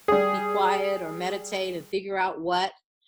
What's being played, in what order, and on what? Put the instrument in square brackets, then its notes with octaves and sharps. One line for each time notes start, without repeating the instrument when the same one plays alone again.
[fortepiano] G3 G#4